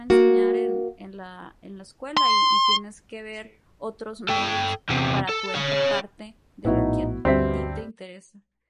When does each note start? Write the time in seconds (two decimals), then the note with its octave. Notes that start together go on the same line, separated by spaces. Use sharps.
0.10 A#3 F#4
2.17 C6
4.29 A4 G5
4.89 E2 C3
5.29 A4
5.54 C#5 F5
6.65 A#1 A2 B3 D#4 E4 F#4
7.25 D2 G2 B2 C4 E5 B6